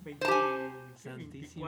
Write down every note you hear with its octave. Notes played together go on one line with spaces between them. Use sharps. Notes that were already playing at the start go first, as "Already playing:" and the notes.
G4 C5 G#5 A5